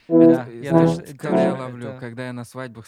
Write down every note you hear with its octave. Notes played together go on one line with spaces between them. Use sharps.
E3 B3 E4
E2 C3 E3
F#3 A3 C4 E4